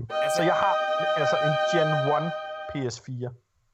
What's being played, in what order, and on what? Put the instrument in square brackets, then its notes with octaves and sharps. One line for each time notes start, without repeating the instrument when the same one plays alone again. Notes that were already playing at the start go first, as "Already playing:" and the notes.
[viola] D#5 G5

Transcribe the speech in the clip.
Altså- Altså, så jeg har en, altså en Gen 1 PS4.